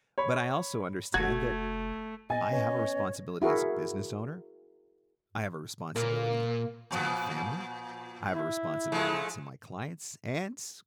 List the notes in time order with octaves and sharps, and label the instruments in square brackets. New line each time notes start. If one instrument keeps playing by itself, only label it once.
[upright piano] C#5 B5
[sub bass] F1 [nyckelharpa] A3 [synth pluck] F#4 [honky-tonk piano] G#6
[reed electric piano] A#2 B3 A6 [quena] D#5 [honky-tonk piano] G#5
[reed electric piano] B3 C#4 B4 [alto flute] C#5
[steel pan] E4 F#4 G#4 A#4
[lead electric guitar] A#2 [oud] A#3 B4
[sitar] A#2 F3 B3
[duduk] E4
[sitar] F3 G#3 A3